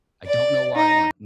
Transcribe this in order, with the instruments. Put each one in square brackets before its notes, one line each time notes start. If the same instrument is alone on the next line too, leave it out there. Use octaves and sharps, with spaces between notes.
[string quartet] D5
D#4